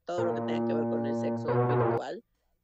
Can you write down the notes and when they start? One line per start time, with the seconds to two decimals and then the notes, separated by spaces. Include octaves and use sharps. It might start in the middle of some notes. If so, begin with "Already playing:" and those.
0.18 A#2
1.48 B2
1.69 B2
1.80 A#2